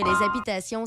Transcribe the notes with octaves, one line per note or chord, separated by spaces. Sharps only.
C6 D#6 F6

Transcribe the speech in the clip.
les habitations